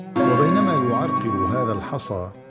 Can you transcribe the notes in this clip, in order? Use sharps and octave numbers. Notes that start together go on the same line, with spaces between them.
G#2 C3 F4 C5 C#5 C#6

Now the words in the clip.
وبينما يعرقل هذا الحصى